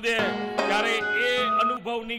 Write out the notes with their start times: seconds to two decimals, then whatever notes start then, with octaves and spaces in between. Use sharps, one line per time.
0.19 G#3 A#3 F#4
0.58 C#4 D#4 G#4
1.01 G#4 F#6
1.38 A3 D#6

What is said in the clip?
દે, ત્યારે એ અનુભવની